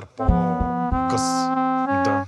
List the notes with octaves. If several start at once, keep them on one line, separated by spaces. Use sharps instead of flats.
C4
F3 B3
F3
E3 C4
C4
C#4